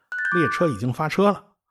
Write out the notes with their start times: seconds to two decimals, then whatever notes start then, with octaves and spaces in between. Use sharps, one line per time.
0.12 F#6
0.19 A6
0.25 G6
0.32 D6